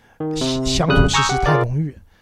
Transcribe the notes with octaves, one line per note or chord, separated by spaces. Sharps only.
D#3
C3
F2 C#3 G3 D#6 F#6
G#5 A#5 C#6 D#6 E6 G6
G4 F#5
F4 G#4 A#4 D5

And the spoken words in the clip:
乡乡土气息太浓郁，